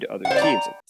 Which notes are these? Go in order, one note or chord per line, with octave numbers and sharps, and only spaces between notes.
F#5
C5
D5
A#5